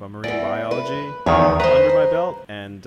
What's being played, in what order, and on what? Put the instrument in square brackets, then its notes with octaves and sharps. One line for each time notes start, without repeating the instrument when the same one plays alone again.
[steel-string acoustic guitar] E2 E3 [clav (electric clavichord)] D5
[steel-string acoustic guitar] B4
[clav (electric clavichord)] E2 D#3 [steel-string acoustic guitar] C#5
[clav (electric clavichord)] B4 [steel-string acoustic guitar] C5 A#5